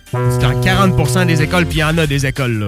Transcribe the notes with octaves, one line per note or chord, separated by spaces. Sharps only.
B2
F2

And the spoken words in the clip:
C'est en 40% des écoles, puis il y en a des écoles.